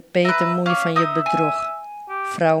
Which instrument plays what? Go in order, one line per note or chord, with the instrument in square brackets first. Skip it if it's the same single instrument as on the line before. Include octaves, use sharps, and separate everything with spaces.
[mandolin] B4 A#5 [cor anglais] E5
[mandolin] C#4 D6 [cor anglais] F5
[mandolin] D#4 D#6 [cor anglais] E5
[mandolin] G#5
[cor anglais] G4